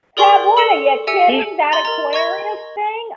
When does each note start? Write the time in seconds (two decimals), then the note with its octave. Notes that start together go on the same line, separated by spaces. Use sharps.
0.17 G#4 A#4 D5 G5 C6 C#6
0.57 A4 E6 C#7 E7 G7
1.07 G4 E5 G#5 E6 C#7
1.72 D#5 C6 A6 F#7
1.85 A#4 A#5
2.13 D#5 C#6 G#6 A#6